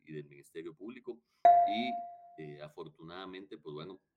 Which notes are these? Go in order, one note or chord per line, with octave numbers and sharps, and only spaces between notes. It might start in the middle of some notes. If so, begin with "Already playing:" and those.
F5